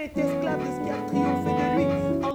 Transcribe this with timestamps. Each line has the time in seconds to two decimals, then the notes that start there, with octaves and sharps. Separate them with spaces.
0.16 F#2 E3 B3 C#4 E4
0.47 D2 D3 F#3 B3
0.80 A2 G#3 D4
1.12 F#1 F#2 E3 G#3 B3
1.44 E2 D3 A3 B3
1.77 F#1 E2 C#3 E3 C#4
2.09 F#3 C#4 E4